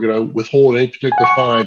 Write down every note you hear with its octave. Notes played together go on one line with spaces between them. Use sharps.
G#5
F#5
C#6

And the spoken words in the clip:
going to withhold any particular fine,